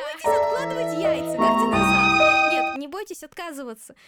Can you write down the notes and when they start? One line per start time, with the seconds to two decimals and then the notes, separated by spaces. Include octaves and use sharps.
0.24 A4 D5 E5 A#5
0.57 E3
1.04 D#5
1.38 A3 B3 G4 E5 A#5 C#6
1.73 C2 E4 G5 D#6
2.20 D#5